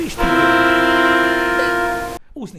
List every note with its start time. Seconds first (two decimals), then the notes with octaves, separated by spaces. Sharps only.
0.18 C4 E4 F4 A#4